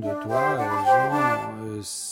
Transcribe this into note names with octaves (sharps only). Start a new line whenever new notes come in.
D4 E5
G4 C5 E5
D4 F#5
B5
A5
G4 C5 G5
D4 A5